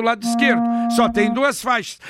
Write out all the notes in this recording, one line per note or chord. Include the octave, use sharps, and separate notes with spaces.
A#3
A#3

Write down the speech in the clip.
lado esquerdo. Só tem duas faixas.